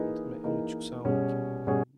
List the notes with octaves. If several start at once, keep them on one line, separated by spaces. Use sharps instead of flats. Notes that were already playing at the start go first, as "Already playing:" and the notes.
Already playing: E3 A#3 D#4 G#4 B4
E3 A#3 D#4 G#4 B4
B2 G3 C#4 G#4 C#5
B2 G3 C#4 G#4 C#5